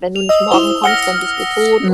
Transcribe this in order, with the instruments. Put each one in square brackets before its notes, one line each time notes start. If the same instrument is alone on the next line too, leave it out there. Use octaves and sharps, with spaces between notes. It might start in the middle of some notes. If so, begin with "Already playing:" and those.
[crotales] F7
[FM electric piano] D#5 [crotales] D#6 E6
[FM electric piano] E4 C5 [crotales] G7
[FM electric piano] F#5 F6 [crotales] A#6 C#7 G7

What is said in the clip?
Wenn du nicht morgen kommst, dann bist du tot mhm.